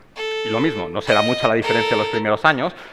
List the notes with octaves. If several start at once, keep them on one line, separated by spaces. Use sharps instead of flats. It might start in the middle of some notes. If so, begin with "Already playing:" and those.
A4
D#5
A4 A#4